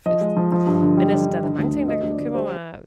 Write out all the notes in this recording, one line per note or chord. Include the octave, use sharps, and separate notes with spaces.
F3 D#5
G#3
F3
F3
G2
D3
G3
D3
D3
D3
D2
D3
D2 D#5
D2
D5
D2
G3 C5